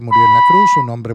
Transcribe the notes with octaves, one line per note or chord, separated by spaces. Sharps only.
B5